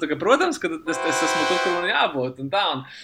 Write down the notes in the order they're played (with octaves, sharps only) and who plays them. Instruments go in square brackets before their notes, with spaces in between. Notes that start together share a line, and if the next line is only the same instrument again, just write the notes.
[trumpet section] E4 F#4 B4 C5 G5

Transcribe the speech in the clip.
Tā kā, protams, ka es, es esmu tur, kur man jābūt, un tā, un,